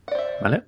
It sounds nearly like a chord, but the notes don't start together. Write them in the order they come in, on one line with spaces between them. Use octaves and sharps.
F#5 D5 C5 E5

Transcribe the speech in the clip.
¿vale?